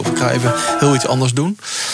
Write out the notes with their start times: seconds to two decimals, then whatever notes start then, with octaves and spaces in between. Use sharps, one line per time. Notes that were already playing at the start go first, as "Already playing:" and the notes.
0.05 E3 B3 F4
0.46 D5 A5 E6 G6
0.67 E4 F5 G#5 E6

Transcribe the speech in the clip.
Of ik ga even heel iets anders doen.